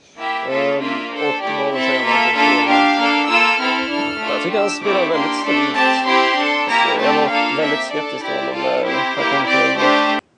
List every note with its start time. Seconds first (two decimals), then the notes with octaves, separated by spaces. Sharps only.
0.18 A#3 E4 G4 E5
0.49 A#3 F4 A4 E5
0.80 A#3 D4 F4 E5
1.11 D4 A4 C5
1.42 A3 E4 G4 D5
1.73 C4 E4 A4 E5
2.04 A#3 F4 A4
2.34 A#3 D4 F4 A4
2.66 D4 G4 F5
2.96 A#3 D4 A4
3.27 A#3 F4 A4 E6
3.59 C4 E4 A4 F6
3.90 D4 A4
4.20 A3 D4 F4 A4
4.51 D4 G4 E6
4.82 A3 C4 E4 G4 D6
5.13 A#3 D4 G4 C6
5.45 A3 D4 A4
5.75 C4 G4 A5
6.06 C4 E4 G4 C6
6.37 D4
6.42 A4
6.68 A#3 E4 G4 A#5
6.99 A3 C4 G4 A5
7.30 A#3 D4 F4 A4 F5
7.61 C4 G4 E5
7.91 D4 A4 D5
8.23 C4 E4 G4
8.54 C4 F4 A4
8.84 C4 E4 G4 C5
9.16 A#3 E4 G4
9.46 C4 G4 D5
9.78 A3 D4 G4 C5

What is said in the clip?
Um, och vad vill säga om Anton Strålman? Jag tycker han spelar väldigt stabilt. Alltså, jag var väldigt skeptisk till honom när han kom till Rangers